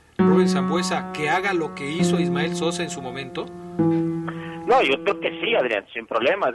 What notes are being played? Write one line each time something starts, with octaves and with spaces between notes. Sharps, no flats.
F#3
F3
E3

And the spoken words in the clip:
Rubén Zambuesa, que haga lo que hizo Ismael Sosa en su momento. No, yo creo que sí, Adrián, sin problemas.